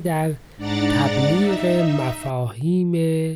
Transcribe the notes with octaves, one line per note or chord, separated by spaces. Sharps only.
G#2 D4 D5 F#5 A#5 A6
D#4 E5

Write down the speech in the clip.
در تبلیغ مفاهیم